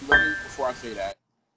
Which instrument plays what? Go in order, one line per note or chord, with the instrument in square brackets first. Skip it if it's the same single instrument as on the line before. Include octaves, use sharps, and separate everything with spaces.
[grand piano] G6 A6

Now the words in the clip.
let me, before I say that,